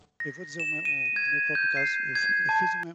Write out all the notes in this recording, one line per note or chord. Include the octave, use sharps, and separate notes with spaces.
A#6
E7
D#7
G#6
G6
C7
G#6
A5